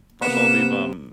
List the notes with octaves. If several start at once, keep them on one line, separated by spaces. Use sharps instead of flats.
C3 A#3 B3 E7